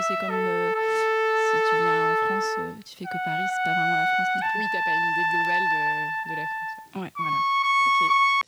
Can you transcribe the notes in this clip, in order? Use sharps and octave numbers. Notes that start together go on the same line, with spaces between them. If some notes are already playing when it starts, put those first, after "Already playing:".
Already playing: E5
A4
A4
F#5
F#5
A5
A5
C#6
C#6
C#6